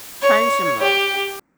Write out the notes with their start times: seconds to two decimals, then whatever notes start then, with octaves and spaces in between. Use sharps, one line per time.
0.22 C#5
0.82 G4